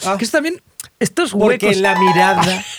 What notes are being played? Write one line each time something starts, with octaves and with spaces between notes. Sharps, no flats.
A5
B5
G#5
G#5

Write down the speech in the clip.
Ah. Que es también estos Porque huecos. en la mirada